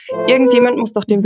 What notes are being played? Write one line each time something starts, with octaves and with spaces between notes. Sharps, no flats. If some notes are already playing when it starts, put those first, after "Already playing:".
A2 F3 A3 C5
B4